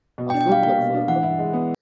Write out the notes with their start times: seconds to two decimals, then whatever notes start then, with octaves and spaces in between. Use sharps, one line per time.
0.18 B2
0.30 G5
0.34 D4
0.41 G5
0.48 G3 F5
0.63 A#3 F5
0.78 B2
0.94 D4
1.08 E3 F#5
1.23 E4
1.39 G#3
1.53 B3